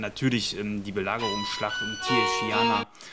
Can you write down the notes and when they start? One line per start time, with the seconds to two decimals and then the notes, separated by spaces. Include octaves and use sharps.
1.19 B5
1.69 F#6
2.02 F#4 A#4
2.49 A#3 A#5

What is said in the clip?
natürlich ähm, die Belagerungsschlacht um Tieschiana